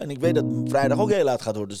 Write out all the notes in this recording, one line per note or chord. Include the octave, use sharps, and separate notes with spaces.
B2 B3 D#4
B2 B3 D#4